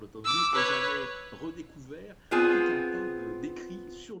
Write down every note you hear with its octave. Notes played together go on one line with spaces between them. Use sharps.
D6 E6
B4 C#5
B3 C4 F4 G#4